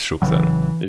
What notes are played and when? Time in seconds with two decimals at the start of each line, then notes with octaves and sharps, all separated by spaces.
0.22 A1 C#3 E3 F#3